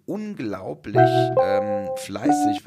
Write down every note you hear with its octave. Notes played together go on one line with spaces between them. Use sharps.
B2 E4 F#4 E5 F#5 G6
C5 G5
D4 F#5